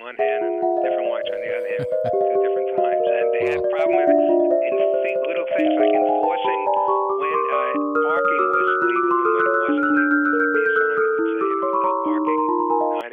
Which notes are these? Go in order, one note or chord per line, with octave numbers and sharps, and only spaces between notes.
G#4 E5 F#5
F4
F4 E5 F#5
D#5 F5
C5
D#5
D5
B4
B4
B4
C5 D#5
D#5 F5
G4
D#5 F5
G4
C5
F#4 D#5 F5
D#5
A#4
D5
A#4
F#4
D5
D5 E5
F4
E5 F#5
D4 D5 E5
D5 E5
F4 D#5
D#5
C5 D5 E5
G4
D5 E5
C5
C5
C5
D5 E5
D#4
D#5 F5
G#4 E5 F#5
F5 G5
C5
F#5 G#5
B4 G5 A5
G4 A5 B5
D5 G#5 A#5
A5 B5
G4 B5 C#6
G4 D6
C#6
A#4 C6 D6
D5 C#6 D#6
D4
A#4 D#6 F6
D#6 F6
C#5
D#6 F6
F#4 D6 E6
D#6 F6
F#4
E6 F#6
F4 E6 F#6
D6 E6
F4
C6 D6
A4 D#6 F6
E6 F#6
C#5
E6 F#6
D4
F6
E6 F#6
D4
F6 G6
D4 F6 G6
E6 F#6
A#4
F6 G6
A4 F6 G6
G6
A4 E6 F#6
A4 D#6 F6
E4
G4 D6 E6
D6 E6
C#5 C6 D6
B5 C#6
C#5 A#5 C6
D#4
A#4 A#5 C6
A#5 C6
F4 A5 B5
A#5 C6
A#4 G#5 A#5
D#5 F5